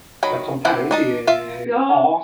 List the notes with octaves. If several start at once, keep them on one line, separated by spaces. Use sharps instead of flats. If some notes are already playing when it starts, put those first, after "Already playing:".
D#3 F#3 B5
C4 E4 G4 F#5
D4 D#4 A5
F4 E5 F5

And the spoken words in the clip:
där Tom Paris är eh, Ja.